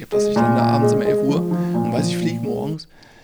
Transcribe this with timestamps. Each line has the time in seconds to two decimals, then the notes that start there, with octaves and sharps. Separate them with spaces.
0.12 G#3
0.36 A#2
0.59 A#2
0.81 G#3
1.05 G#3
1.29 F3
1.51 F3
1.74 A#2
1.97 F3
2.21 A#2
2.44 G#3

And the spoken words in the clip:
habe das, ich lande abends um 11 Uhr und weiß, ich fliege morgens